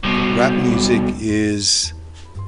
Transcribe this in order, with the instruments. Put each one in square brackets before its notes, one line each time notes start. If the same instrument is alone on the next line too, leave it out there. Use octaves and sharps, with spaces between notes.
[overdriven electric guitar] C2 B2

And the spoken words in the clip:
rap music is